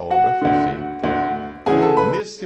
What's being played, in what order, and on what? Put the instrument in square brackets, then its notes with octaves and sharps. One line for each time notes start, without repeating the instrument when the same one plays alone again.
[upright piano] F#4 F#5
D2 D3
D2 D3
D2 C#3 E3 G#4 G#5
A4 A5
B4 B5